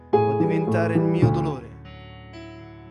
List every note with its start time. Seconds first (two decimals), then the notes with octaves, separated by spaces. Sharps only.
0.13 A2 G#4 G#5
0.40 E3 G3
0.67 A2
0.95 E3 G3
1.22 D2